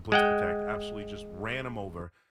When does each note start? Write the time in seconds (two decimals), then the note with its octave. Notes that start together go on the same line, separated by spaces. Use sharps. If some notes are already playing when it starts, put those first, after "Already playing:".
0.12 G#3 F#5 G5